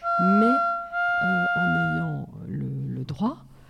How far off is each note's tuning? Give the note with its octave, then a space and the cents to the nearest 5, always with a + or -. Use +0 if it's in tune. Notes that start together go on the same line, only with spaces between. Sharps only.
F5 -30
F5 +10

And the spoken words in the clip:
mais euh, en ayant le, droit